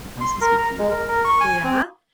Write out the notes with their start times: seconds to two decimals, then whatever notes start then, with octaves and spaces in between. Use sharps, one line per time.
0.21 C6
0.41 A#4
0.58 A#5
0.78 G#3
0.91 A#4
1.08 A#4
1.24 C#6
1.40 G#5
1.64 C4